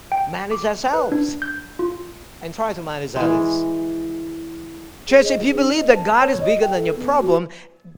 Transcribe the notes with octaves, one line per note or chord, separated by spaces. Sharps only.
G5
D6
B4
D4
G6
F4
E3 G#3
G#4
D#5
G#4
D4
D#5
A5
C#5
D#5
G5
A4
B3
F#4